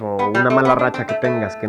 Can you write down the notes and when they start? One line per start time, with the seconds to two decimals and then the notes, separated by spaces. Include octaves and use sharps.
0.19 B3
0.35 G3
0.50 A3
0.65 B3
0.79 D4
0.94 C4
1.09 A3
1.24 A3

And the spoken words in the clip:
o una mala racha que tengas, que